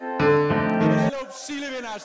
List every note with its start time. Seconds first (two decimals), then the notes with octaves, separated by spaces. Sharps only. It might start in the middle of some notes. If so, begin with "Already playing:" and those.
Already playing: C4 F4 A4
0.20 D3
0.50 F3 A3 C4 D#4 G4
0.81 D#3